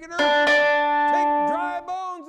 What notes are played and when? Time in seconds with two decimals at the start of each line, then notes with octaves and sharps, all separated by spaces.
0.19 D4
0.47 D4